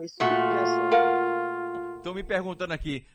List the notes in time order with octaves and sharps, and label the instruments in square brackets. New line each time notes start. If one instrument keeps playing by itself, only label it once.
[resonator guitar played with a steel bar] A#2 A3 F#4 [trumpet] F4
[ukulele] A#4 F5 F#5